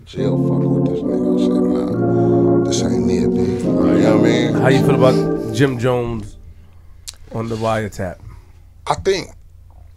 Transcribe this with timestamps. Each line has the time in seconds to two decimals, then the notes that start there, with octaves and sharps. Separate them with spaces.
0.17 C#3 F3 A3 C4
1.03 F#3 B3 D4
1.90 A#2 F3 G#3 C#4 F4
2.77 B2 F#3 A#3
3.63 D3 F3 G#3 C4 D#4
4.49 E3 A3 D4 G4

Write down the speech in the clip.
jail fucking with this nigga. I said, nah, this ain't it, bitch. Mm, like, you know what I mean? How you feel about Jim Jones on the wiretap? I think